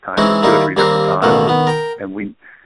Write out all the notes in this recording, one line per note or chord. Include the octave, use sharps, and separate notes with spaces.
E3 G#3 C4 C#4 D#4
D#3 G3 A#3 D#4 E4
D#2 G3 A#3 C4 A#5 C6
A1 B2 D#3 A#3 A4
D#3 B3
A#4 G5